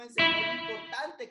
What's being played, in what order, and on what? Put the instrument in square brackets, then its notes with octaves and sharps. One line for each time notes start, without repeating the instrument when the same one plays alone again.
[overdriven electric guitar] E4